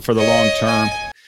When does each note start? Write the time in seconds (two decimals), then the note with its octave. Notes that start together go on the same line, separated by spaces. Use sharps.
0.16 C#5 D#5
0.67 G#5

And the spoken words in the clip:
for the long term,